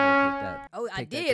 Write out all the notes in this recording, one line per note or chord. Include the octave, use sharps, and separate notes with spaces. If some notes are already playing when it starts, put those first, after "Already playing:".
Already playing: C#4